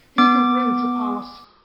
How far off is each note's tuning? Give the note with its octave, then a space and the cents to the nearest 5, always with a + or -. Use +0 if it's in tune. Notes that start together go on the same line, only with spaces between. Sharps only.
B3 +0 D6 +0